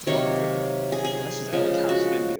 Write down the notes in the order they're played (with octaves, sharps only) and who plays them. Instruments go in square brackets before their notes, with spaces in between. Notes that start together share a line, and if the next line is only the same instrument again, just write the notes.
[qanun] C3 D#3 F#3 A#3 C#5
G#4
G#4
C#3 F3 G#3
F#4